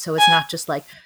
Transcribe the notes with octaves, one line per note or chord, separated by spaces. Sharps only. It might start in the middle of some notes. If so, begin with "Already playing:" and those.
G#5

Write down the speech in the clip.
So it's not just like